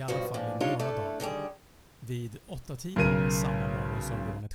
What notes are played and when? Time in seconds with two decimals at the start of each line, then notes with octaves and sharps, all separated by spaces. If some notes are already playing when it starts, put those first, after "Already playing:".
0.08 G2 B2 F3 F#4
0.34 A#2 F3 D4
0.60 F3 G3 D4 D#4 F4 C#5
0.79 A3 D4 E4 A4
1.20 D3 D#3 G3 G#4
2.96 B1 C#3 A#4 D#7